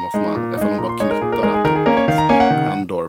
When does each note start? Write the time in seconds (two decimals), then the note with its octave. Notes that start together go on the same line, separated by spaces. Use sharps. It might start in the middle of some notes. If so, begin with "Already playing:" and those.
Already playing: A#5
0.14 G#3 D#4
0.35 A#2
0.57 G#3 D#4
0.78 A#2 A#5
0.89 C6
1.00 G#3 D#4 C#5
1.11 A#4
1.21 A#2 G#4
1.32 A#4
1.43 G#3 A#4
1.46 D#4
1.54 G#4
1.64 D#3 A#4
1.76 G#4
1.86 A#3 C#4 A#4
1.97 C#5
2.08 D#3 F5
2.18 A#5
2.29 A#3 C#4 G#5
2.40 F#5
2.50 D#3